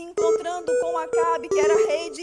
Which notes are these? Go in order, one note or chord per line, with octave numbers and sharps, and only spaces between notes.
G#4
A4
B4
A#4
G4
G#4
A4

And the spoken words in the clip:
encontrando com Acabe, que era rei de